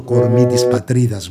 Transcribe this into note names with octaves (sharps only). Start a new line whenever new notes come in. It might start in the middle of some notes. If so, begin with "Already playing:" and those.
B2
B2
B2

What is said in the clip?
κορμί της πατρίδας